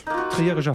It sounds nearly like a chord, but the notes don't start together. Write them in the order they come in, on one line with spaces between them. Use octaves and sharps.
D#4 A#3 F4 F#4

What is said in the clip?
trierischer